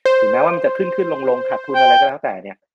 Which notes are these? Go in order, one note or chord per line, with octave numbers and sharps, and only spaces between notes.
C5
G5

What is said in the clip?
ถึงแม้ว่ามันจะขึ้นขึ้นลงลงขาดทุนอะไรก็แล้วแต่เนี่ย